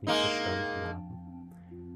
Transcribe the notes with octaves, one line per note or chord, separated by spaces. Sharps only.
G#3 A#3 D#4